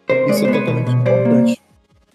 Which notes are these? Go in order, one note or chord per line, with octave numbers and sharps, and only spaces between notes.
C3 A#4 C5
G#3 D5
C#5
C5
B3
B4 C#5
B2
B2
G3 C5 D5
A#3